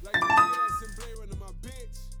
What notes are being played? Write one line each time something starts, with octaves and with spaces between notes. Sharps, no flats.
A6
D6
A5
D#6